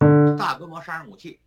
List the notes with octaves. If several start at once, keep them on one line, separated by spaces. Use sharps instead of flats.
D3